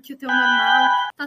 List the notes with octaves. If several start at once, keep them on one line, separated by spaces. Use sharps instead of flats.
G5 G#5 B5 F#6 G6